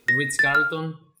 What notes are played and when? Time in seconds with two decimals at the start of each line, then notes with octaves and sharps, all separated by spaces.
0.08 A#6
0.39 A6
0.55 F6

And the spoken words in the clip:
Ritz Carlton,